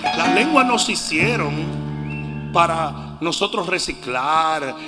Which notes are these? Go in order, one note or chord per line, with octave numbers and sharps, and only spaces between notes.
F#5 G#5
F#3 C#4 F#5
D2 D3